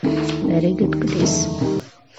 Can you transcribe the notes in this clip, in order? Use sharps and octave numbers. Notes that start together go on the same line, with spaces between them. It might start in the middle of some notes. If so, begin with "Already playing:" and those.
D#2 D#3 A3 E4 A4
D#2 D#3 A3
D#2 D#3 G3
F#1 E2 D#3 A3
D#3 G3